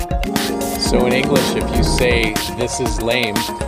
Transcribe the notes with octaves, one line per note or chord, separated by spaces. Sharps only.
G3 A3 C#4 G4 G#4
C#4 A#4
F#3 G3 A3 A#3 E4 F#4
A#3 C#4 G4
E3 A#3 A#4 C5
D#3 E4 G#4